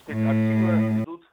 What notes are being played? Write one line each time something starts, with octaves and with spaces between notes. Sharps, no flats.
A2